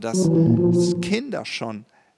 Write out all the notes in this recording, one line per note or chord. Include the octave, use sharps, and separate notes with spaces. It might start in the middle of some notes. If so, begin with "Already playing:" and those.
F#3
E3
E3
A#2
F3